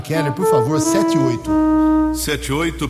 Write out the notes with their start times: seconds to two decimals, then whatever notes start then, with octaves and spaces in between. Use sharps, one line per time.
0.13 D4
0.42 A4
0.70 D#4
0.84 E4
1.46 D#4